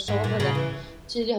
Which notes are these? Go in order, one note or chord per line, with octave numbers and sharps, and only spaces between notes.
G#2
A#2
C#3
E3